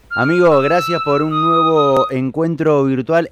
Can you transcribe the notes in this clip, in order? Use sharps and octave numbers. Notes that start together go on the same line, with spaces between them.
F6
E6
D#6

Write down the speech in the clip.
Amigo, gracias por un nuevo encuentro virtual.